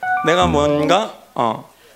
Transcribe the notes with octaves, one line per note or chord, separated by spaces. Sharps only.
F#5
D6
E2
D5
C#4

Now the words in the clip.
내가 뭔가, 어,